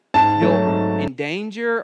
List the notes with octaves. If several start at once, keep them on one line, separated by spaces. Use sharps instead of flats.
G#2 A5
F#3 A3
G#2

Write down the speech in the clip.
you'll endanger